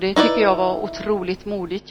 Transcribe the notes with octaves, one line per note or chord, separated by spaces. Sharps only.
D#4 E4 B4 D5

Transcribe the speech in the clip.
det tycker jag var otroligt modigt